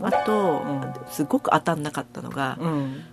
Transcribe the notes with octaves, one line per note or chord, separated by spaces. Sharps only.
C5 D5 F#5 G#5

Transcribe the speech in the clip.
うん。あと、うん。すごく当たんなかったのが、うん。